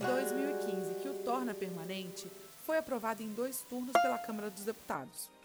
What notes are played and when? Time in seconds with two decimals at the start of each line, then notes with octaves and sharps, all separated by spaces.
0.01 G3 G#3 F#4
3.95 F5